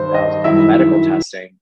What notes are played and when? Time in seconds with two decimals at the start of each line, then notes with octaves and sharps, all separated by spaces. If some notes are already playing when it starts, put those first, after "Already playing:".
Already playing: G2 D#3 G3 C5
0.14 D#5
0.44 F#2 D#3 G3 E4 E5